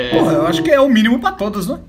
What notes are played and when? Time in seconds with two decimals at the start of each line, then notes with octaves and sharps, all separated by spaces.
0.11 C3 D#3 E4 F#4